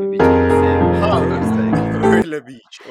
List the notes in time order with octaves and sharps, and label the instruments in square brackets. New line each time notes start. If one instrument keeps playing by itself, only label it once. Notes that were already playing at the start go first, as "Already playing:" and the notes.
Already playing: [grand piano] G3
F2 G#4 A#4
F1 G#4 A#4
F3
C3
A2
A1
A3 G4 A4